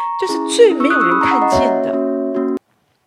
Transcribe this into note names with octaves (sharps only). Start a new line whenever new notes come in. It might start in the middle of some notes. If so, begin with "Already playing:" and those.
Already playing: A#5 C#6
C#4 E4 G#4
C#4 E4 G#4
C#6 E6
D#6 F#6
C#6 E6
C#4 E4 G#4 B5 D#6
A#5 C#6
F#5 A#5
D#5 F#5
A#3 C#4 F#4 C#5 E5
A#3 C#4 F#4
A#3 C#4 F#4